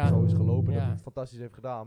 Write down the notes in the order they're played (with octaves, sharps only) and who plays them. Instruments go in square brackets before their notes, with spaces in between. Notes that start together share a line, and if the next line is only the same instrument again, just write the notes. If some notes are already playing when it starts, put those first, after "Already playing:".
[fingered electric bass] G2 A#2 E3